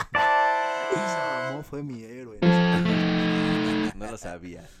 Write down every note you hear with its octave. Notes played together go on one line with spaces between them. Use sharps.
E4 C5 D5 F#5 A5
F3 F4 A4
A3 D#4